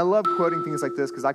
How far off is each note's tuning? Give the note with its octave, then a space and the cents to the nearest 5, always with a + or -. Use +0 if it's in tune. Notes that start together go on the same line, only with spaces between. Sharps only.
F4 +0 E6 +0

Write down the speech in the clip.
love quoting things like this because I